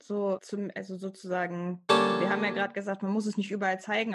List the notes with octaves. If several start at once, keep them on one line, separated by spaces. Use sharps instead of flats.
D3 G3 A#3 C#4 D5 A5